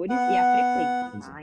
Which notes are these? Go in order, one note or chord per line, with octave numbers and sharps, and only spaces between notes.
B3 F#5